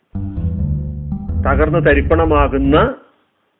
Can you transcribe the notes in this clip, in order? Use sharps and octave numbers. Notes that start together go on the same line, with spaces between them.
G2
E2
D2
G3
E2
B1
D3
C#2
E2
A#1
A#1
D2